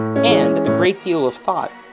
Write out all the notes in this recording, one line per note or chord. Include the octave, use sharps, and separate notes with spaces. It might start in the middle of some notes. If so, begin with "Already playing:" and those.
Already playing: A2
C#4
E3 G#3
C#4
A2 C#4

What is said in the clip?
and a great deal of thought